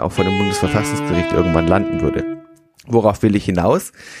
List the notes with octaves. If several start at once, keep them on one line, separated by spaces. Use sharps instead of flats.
G#4
D3
E4